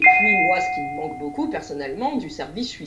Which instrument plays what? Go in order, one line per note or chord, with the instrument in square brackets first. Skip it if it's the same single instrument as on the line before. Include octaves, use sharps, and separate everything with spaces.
[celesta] F#5 C7 D#7